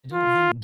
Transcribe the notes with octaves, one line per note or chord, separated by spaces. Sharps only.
F4